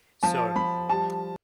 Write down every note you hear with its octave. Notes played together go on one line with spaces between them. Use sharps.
F3 A5
F3 B5
G3 A5